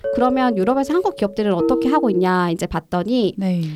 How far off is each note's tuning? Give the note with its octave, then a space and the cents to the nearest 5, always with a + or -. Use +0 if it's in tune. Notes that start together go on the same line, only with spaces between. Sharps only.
A4 +10 C#5 +10
E4 +0 A#4 +0